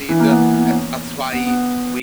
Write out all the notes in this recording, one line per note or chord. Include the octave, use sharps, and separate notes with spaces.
E3
A#3
B3
B3
B3
B3
C#4
B3
B3